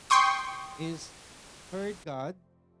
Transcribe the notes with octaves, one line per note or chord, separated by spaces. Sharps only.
G5 C6 C#6 D#6